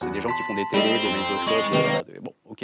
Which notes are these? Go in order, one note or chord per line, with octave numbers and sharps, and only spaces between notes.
E2 F#4
A5 C6 B6
G3 A3 C4 D#4
F2
G#3 D#5 C#6
C3 D#3 G#3 A#3 B4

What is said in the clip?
C'est des gens qui font des télés, des magnétoscopes, des. Voilà, des- bon, ok.